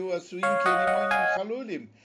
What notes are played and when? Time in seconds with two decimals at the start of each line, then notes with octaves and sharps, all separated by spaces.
0.43 C#5 F5
0.66 D#5 F#5
0.87 D#5 F#5
1.11 F5 G#5